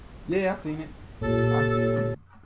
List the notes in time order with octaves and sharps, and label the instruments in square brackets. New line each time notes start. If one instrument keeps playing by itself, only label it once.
[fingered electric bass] A#2 [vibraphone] F4 G4 C#5 [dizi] A4